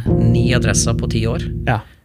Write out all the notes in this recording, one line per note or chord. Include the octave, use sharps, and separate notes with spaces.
A1 D#2 A#2 F3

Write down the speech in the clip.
ni adresser på ti år. Ja.